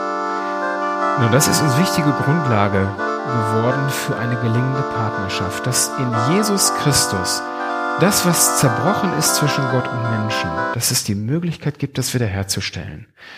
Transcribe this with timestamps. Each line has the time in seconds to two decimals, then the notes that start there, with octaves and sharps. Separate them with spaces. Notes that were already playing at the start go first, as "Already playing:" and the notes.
Already playing: G3 D4 F4 A4
0.62 C5
0.81 D5
1.01 E5
1.21 D5
1.40 D5
2.19 B4
2.45 A4
2.71 B4
2.97 A3 D4 F4 B4
3.07 A4
3.18 G4
3.28 A4
3.71 C5
3.76 B4
4.11 B4
4.15 C5
4.55 B4
4.74 A4
4.94 A4
5.13 B4
5.28 B4
5.33 A4
5.53 B4
5.73 B4
5.92 A4
6.11 B3 D4 F4 E5
6.38 E5
6.54 A4
6.64 G4
6.90 B4
7.59 G5
7.68 F5
8.47 E5
8.66 G5
8.86 F5
9.06 D5
9.25 G3 C4 E4 F5
9.48 G5
9.52 F5
9.69 G5
9.78 F5
10.04 F5
10.30 C5
10.57 B4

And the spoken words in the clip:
Genau, das ist uns wichtige Grundlage geworden für eine gelingende Partnerschaft, dass in Jesus Christus das, was zerbrochen ist zwischen Gott und Menschen, dass es die Möglichkeit gibt, das wiederherzustellen.